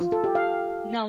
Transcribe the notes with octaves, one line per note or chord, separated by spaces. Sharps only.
F4
A4
G4
F5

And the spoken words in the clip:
Grande... Não,